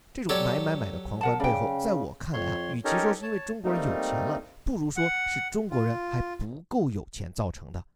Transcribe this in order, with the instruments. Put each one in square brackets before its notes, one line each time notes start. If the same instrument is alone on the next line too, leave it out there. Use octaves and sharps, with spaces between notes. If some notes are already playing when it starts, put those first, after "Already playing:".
[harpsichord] F#3 G4 A4 [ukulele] C#5 D5
[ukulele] A#4 F#5 A5
[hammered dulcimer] C#3 [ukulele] D5 G5
[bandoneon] F2 C#5 C6
C#4 D#4 G4 A4 A#4 C#5
C#5 A5
G3 A3 A#3 C4 D#4
[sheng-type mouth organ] F#5
F4